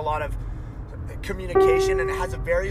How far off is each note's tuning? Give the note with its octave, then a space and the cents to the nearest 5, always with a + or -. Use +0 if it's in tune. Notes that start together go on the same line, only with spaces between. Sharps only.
G4 -40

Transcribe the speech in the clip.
lot of communication, and it has a very